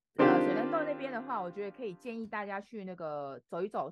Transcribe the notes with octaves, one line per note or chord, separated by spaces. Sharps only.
D#3 C4 D4 F4 G4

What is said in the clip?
呃，水南洞那边的话，我觉得可以建议大家去那个走一走。